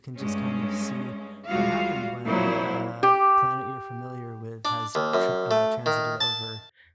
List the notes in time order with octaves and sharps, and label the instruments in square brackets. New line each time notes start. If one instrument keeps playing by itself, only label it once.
[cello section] G2 G#3 A3 C#4
E2 G3 G#3 F4 F#4 F5
F2 A#2 F#3 A#3 E4 C5
[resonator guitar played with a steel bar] G4
[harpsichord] D4
D#2
F#2
A3
D#3
A5